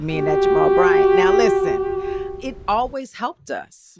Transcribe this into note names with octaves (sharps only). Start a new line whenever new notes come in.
F#4 G4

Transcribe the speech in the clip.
Me and that Jamal Bryant. Now, listen, it always helped us.